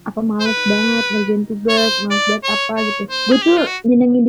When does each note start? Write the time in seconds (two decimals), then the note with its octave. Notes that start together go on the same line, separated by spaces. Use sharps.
0.40 C5
0.45 B4
1.69 C#5
1.77 C5
2.11 D5
2.44 C#5
2.77 C#5
3.10 C5
3.32 G#4
3.43 G4
3.57 F4
3.67 F#4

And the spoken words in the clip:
apa males banget ngerjain tugas males banget apa gitu. Gue tuh nyenengin